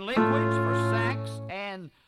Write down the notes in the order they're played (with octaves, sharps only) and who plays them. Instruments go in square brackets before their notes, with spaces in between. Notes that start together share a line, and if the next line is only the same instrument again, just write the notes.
[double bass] A2 C#4 [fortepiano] A3 [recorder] F4